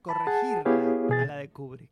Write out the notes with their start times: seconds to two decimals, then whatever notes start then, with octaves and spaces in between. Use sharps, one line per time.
0.09 A5 B5
0.27 G#4 F#5 A5
0.65 B3 E4 G4 G#4 C#5 F5
1.09 B2 G#4 A6